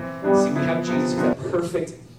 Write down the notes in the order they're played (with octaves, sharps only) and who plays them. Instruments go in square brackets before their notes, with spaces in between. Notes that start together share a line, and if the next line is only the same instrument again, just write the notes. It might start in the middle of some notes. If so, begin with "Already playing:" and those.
Already playing: [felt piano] E3 C4
[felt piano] E3 B3 D4 [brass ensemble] G3
[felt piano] F3 B3 E4
C3 F3 B3
C3 F3 B3 D4 F4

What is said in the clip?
See, we have Jesus who's that perfect,